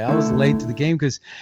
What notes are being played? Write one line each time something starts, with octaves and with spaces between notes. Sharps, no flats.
D3 A3 E4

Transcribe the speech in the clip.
I was late to the game because